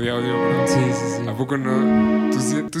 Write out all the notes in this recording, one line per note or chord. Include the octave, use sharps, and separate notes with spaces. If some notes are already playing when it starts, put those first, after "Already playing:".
D#3 F#3 C#4 A#4 C#5
A3 D#4 F#4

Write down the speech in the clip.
de audio, bro. Sí, sí, sí. ¿A poco no? ¿Tú, tú